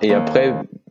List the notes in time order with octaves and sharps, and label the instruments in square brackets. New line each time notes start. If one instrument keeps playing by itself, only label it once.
[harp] D#2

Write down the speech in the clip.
Et après